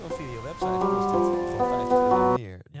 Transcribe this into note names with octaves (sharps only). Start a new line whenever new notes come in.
C5
F#3
G3
F3
D5
B3
B3
F#3